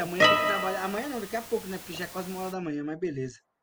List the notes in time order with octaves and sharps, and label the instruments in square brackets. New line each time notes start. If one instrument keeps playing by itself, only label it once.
[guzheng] D#5 E5 B5